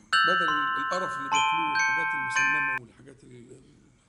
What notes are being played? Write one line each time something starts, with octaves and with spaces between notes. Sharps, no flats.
E6 F#6 G6 A6 F7 F#7
C6
A5 C6 D7 D#7 G7
G6 C#7
C6 G6 A6 D7 D#7